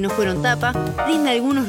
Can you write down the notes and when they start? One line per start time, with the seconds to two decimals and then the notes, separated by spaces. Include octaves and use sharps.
0.08 A4 C5 D#5
0.36 D3
0.75 C2 D#3 F#4 D#5
0.98 D5 D#5 F5 F#5 A#5